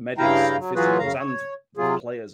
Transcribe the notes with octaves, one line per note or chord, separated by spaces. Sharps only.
G2 C#3 E4 F5 G5 A#5
F#3
E3 F#3 F4 F#4 G#4 B4
F#2 C#3 F5 A#5
C#5
C3 F#3 F4 G#4